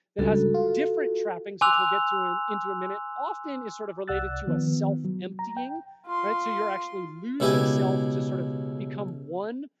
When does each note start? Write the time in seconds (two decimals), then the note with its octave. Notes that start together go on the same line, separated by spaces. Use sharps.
0.19 C#2 G2 F#4 A4
0.54 F4
1.61 G#5 C6 D6 E6 F#6 F7
4.08 C2 D5 F#5 E6 F#6 A6
4.47 D#3 F3 B3
5.05 F#3
5.39 A#5
5.57 G5
6.06 F4 C6
7.40 C#2 B2 E4 G4 E5 G#5